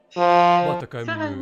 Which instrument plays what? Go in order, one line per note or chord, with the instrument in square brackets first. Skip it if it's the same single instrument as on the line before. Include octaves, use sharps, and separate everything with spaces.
[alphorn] F3